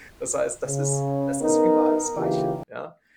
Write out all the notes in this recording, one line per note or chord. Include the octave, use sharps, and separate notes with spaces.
C#3
B3 D#4 A#4
C#3 E3 A#3 F4 G4